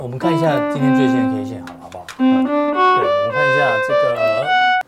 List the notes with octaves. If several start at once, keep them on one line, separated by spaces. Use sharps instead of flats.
E4
D4
C4
C4
D4
F#4
D5
C5
D5
E5
F#5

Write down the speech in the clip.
我们看一下今天最新的 K 线，好了，好不好？嗯，对，我们看一下这个